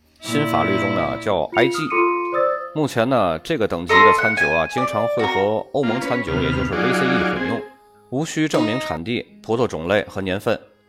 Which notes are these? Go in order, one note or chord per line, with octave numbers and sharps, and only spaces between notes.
A#2 E4
F4 C#7 F7
D#6 F6
F4 A4 C6 D6 C#7 D#7
C5 D5 D#6 E6 A6
A4 D#5 A#5 C6
F#5
G#5
D5
F#4 A#4
A#3 F4
C#4 B4
D#2 C3 B3 F6
F#3 D#4 F4 F#4 G#4 D5
C4 G#4
D#4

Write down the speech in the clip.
新法律中呢叫 IG。目前呢，这个等级的餐酒啊，经常会和欧盟餐酒，也就是 VCE 混用，无需证明产地、葡萄种类和年份，